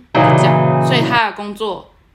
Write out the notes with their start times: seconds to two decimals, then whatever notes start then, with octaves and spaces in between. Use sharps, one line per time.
0.14 A#2 C#3 E3 F#3 D#4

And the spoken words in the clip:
就这样。所以他的工作